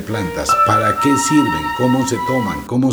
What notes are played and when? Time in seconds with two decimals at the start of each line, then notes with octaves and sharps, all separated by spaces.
0.11 A#4
0.49 D5 E6
0.97 A#5
2.14 B5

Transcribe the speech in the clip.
plantas, para qué sirven, cómo se toman, cómo